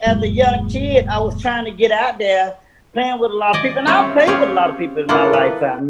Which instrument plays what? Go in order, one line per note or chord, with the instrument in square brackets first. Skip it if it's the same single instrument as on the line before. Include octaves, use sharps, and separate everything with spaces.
[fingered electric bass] D#1 F#2 A#2 G#3
[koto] D5 D#5 G#5
G3 C4 C#4 F4 C#5 E5
C4 C#4 F4 G4 G#4 C#5
A#3 B3 D4 E4 F4 A4
B4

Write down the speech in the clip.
As a young kid, I was trying to get out there, playing with a lot of people, and I played with a lot of people in my lifetime.